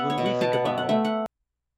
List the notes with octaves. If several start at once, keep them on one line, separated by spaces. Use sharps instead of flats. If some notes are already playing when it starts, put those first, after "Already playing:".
Already playing: B3 E5 F#5
C#5
B2
F#5
B3 A5
F#5
B3 E5
F#5
A3 E5
F#5